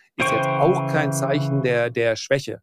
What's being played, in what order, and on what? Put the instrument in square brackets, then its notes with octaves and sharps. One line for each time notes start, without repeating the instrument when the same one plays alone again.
[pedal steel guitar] C#3 E3 C5 G5 C#6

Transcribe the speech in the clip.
ist jetzt auch kein Zeichen der, der Schwäche.